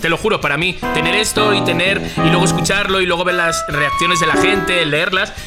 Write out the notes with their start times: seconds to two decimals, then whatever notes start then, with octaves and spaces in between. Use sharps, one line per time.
0.83 B3 E4 B4 C5
1.36 B2 D4 F4 G4 D#5
1.86 E2
2.17 E3 G#3 C4 G#4 D5 D#5
3.29 E5
3.76 C#6
4.34 D4 E4 F#4 G4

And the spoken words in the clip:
Te lo juro, para mí, tener esto y tener y luego escucharlo y luego ver las reacciones de la gente, leerlas,